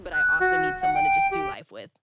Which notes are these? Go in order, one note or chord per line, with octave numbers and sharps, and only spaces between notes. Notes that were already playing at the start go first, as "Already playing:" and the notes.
F#6
F#4
F#5
G5
G4